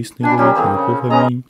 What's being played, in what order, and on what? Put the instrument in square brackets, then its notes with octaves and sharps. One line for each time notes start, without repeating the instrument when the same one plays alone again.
[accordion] B2 D4 [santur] G#5
[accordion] F#3 C#4 [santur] G3 G4 A#4
[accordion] B2 D3 E3 [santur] A#3 C4 G#4
[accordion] C#3
[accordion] C#4 D#5 A#5 [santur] G#4 B4